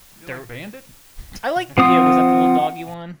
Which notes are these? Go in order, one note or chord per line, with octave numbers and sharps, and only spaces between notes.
F3 C4 F#5 D#6